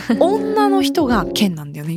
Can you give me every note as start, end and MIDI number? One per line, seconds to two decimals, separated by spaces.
0.11 0.53 42
0.11 0.53 55
0.11 0.53 61
0.56 0.90 61
0.95 1.48 42
0.95 1.48 48
0.95 1.48 53
0.95 1.48 61
0.95 1.48 65